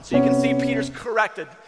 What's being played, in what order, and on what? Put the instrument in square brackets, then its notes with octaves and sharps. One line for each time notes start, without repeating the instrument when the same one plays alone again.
[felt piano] C3 B3 C#4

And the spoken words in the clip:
So you can see Peter's corrected.